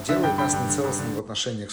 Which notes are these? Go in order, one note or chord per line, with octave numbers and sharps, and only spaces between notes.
D3 E5
G2 G5
D3 G5 B5
G2
D3
G2
D3